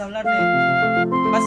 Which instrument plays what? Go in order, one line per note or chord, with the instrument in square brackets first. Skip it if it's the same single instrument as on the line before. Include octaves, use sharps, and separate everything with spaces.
[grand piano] A3 [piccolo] F5
[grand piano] F3
C3
C3
A3
F3
[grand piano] C4 [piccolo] C6
[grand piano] A3